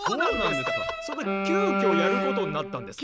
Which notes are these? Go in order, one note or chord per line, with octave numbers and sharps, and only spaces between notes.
E5
G3